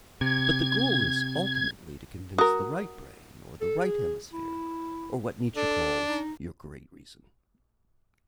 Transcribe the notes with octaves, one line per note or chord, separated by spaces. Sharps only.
C3 G#6
F#4 A#4 D#6
A4
G#4
E4
D4 A4
D#4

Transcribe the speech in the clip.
But the goal is ultimately to convince the right brain, or the right hemisphere, or what Nietzsche calls your great reason.